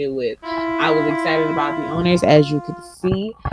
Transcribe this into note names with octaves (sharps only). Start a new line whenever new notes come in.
E4 F4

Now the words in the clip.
it with." I was excited about the owners, as you could see,